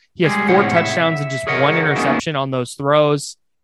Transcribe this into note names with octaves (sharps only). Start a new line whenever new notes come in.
G3 G#3 G#4
A2 C3 F3 E4 C#5 F#5
E5
G#4 A#4 C#5 D#5 F#5
A#3 B3 C#4 D#4 E4 F#4